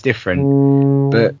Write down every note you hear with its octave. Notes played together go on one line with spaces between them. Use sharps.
C#3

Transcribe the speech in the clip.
different, but